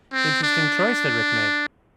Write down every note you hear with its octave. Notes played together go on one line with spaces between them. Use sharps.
C4
D4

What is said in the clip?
interesting choice that Rick made.